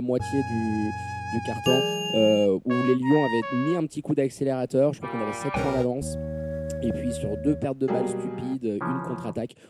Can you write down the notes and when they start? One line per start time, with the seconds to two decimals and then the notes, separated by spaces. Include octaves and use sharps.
0.20 F#2 A#2 A#4 G#5
1.66 E3 F#3 G#3 G#4 A#4 D5 F7
2.70 C#5
3.04 A#5
3.42 C#5
5.02 A#2 G3
5.54 C2 B2 A#4 B4 C#5 G5 G#5
6.01 D#2 C#5
7.88 B2 F#3 G3 A#3 G4 G#4
8.81 C#3 E3 F3 C#4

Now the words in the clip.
moitié du, du quart-temps, euh, où les Lions avaient mis un petit coup d'accélérateur. Je crois qu'on avait 7 points d'avance. Et puis sur deux pertes de balles stupides, une contre-attaque,